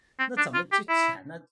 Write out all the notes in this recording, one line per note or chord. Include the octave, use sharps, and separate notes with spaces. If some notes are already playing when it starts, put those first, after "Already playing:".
C4
D4
F4
G4
E4